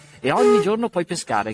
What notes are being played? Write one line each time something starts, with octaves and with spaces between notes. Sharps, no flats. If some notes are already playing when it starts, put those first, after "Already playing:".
G#4